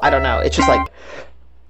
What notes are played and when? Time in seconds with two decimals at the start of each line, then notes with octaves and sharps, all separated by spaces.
0.04 D2 E5 A#5 A6
0.59 C#4 D4 G5 C6